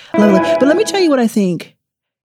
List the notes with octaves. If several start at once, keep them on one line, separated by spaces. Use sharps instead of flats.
E4
B4
E4
G#5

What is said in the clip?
lovely. But let me tell you what I think.